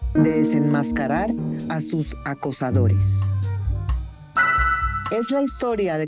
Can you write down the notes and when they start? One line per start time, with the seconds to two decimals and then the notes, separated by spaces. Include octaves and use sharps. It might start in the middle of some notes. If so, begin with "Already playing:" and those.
0.15 A#3 D#4
2.71 G2 F#3
4.37 E6 F#6 B6